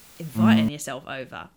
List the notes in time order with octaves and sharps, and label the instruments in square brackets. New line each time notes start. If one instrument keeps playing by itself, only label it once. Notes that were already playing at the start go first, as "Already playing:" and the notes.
[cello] A2